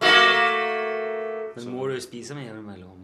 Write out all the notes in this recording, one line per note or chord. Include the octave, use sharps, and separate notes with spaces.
A3 A#3 F#4